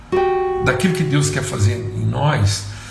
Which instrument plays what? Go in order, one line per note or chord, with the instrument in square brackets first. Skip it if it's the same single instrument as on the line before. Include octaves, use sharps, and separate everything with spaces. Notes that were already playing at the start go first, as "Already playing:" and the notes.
[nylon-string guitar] F#4 G4 G5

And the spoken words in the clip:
daquilo que Deus quer fazer em nós